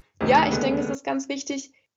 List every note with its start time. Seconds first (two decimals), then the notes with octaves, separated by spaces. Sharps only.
0.21 D2 C3 D#3
0.52 D#2 D3 G#3 B3